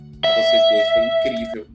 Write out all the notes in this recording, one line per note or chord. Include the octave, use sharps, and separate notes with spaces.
E5